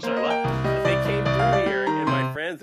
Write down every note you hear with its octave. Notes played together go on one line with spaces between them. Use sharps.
A#3 C5
D#5
A#3
G5
C2
G3 D#5
C2 D5
C2 D5
C2 D5
F5
G3
D5
G3
D#3 A#5
C3 C6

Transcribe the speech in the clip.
sorry, what? They came through here, and my friends